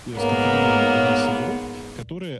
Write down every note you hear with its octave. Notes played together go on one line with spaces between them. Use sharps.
G#2 A#3 B3 A#4 C#5